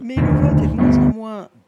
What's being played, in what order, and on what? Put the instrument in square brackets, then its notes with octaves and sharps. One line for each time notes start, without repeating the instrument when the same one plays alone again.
[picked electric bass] E1 D2 D#3
D2 G3 B3